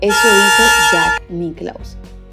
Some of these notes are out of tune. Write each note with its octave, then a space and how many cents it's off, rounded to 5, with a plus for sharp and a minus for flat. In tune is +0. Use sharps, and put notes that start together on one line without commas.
A#4 +0 A5 -25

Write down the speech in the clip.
Eso dice Jack Nicklaus.